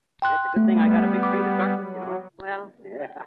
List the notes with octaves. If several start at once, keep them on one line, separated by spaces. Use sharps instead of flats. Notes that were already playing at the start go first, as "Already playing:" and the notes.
G5 C6 F#6
G3 A3 B3
D6
F#3